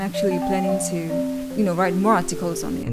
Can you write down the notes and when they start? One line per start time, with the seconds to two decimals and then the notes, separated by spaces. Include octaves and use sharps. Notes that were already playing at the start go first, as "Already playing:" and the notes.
Already playing: F3
0.14 D5
0.28 C4 A5
0.42 G5
0.64 D5
0.69 F3 F5
1.10 C4 D5
1.50 F3 C5
1.82 G4
1.91 C4 F4
2.32 D3 A4
2.52 G4